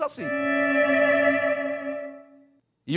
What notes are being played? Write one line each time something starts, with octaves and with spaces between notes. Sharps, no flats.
C#4 D5 E5